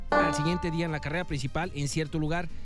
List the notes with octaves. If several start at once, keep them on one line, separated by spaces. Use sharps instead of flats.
D4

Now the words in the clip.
al siguiente día en la carrera principal en cierto lugar.